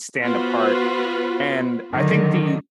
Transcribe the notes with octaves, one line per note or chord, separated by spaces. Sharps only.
B3 F4 F#4 B4 C5
D3 D#3 F#3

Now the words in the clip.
stand apart. And I think the